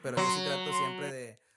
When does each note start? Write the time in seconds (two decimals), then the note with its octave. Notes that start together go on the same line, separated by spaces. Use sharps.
0.17 F#3 C6
0.71 C6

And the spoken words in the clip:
Pero yo sí trato siempre de